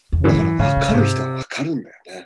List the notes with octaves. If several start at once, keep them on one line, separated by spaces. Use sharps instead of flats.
E2
F#2 E3
G#2
F#2
G#2 C#3
A2
A2
G#2 C3